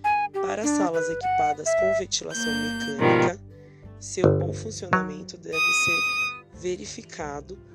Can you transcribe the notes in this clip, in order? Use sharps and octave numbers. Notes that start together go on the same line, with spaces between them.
G#5
G4
D4
B4
F#5
E5
A#3 G6
G#2 B2 D#3 F3 G3
G1
F#3
D#6